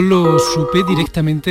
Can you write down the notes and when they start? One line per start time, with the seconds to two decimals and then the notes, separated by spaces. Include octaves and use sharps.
0.13 D6
0.24 F4 B4 D#6
0.46 D6
0.69 D#6
0.79 D6
0.88 D4 G#4 B5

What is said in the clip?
lo supe directamente